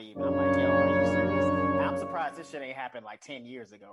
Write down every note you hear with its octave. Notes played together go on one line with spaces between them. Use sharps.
A#1 F#2 C#3 A#3 D4 C#5